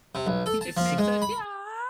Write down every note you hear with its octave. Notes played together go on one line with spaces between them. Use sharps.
C3
B1
A4
A5
F3
G#3
B5